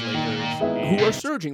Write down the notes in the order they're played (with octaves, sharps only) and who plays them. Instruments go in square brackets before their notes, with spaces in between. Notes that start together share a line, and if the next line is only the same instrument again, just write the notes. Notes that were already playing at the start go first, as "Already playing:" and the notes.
Already playing: [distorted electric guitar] A#2
[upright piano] D#3
G#3 B3 E4
[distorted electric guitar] C3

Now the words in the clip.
Lakers, who are surging.